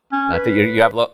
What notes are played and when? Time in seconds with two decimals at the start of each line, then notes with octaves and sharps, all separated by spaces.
0.12 C#4
0.33 B4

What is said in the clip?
Not that you, you have